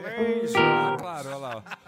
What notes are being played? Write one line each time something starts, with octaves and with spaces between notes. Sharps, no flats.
A3 A#3
A#2 D#3 B3 G4 A#4